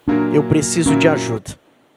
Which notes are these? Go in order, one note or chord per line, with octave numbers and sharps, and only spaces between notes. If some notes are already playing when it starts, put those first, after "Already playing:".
A#2 F#3 A#3 D4 E4 A#4
A#2 F#3 A#3 C#4 E4 A#4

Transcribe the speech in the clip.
Eu preciso de ajuda.